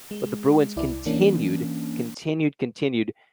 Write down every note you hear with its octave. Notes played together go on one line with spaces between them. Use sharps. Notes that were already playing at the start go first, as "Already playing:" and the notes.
G#3
C2 E4 D5
E3 A#3 C#4 D4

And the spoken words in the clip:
But the Bruins continued, continued, continued